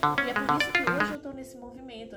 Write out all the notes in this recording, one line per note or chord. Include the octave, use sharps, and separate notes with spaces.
D3
C#4
G#3
D3
D5
F4
F3
G#3